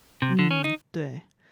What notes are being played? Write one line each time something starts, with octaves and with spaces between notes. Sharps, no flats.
C3
D3
C#4
D#4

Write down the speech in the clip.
嗯，对，